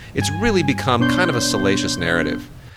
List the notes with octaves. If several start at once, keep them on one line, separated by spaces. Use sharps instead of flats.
G2 G#5
B2 B3 D4 C#5 C6 G6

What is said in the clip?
It's really become kind of a salacious narrative.